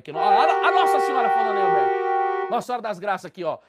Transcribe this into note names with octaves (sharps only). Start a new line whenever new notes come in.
F#4 G4 A#4